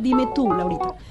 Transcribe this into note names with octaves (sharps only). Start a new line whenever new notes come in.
B2 A4
F#3
G4
F#3 G#4
B3
F#4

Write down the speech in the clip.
Dime tú, Laurita,